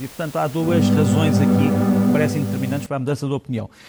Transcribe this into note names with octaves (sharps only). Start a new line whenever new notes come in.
G#2 G3 B3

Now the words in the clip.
E, portanto, há duas razões aqui que parecem determinantes para a mudança de opinião.